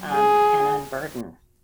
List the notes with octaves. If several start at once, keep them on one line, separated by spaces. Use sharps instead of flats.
G#4